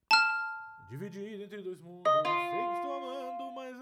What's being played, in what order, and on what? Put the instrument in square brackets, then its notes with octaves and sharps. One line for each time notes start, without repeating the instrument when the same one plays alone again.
[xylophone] A5 F6
[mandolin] D#5
F4